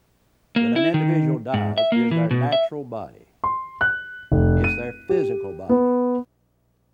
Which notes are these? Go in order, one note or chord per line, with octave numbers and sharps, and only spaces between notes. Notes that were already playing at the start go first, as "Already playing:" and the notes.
A#3
E4
D#3
G#2
E5
A#3
E3
B2
E5
C6
F#6
F1
D#7
G4
B3